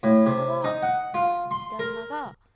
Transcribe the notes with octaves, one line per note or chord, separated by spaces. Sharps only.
A2
C3
D#4
F#5
F4
C6
A#4